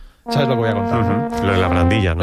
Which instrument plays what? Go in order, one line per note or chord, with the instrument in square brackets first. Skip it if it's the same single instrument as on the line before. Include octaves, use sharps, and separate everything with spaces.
[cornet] A#3
A#3
A#3
C4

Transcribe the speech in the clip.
¿sabes lo que voy a contar? no? Lo de la barandilla, ¿no?